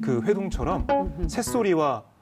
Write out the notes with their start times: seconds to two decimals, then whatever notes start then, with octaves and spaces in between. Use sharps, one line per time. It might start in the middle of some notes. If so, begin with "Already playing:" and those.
Already playing: A3
0.53 C#4
0.63 D4
0.71 C#4
0.80 B3
0.89 C#4
1.06 C#4
1.23 C#4
1.35 D3
1.47 B2